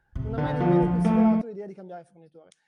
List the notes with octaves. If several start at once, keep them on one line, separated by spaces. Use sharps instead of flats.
C3
D3
F3
F3
A3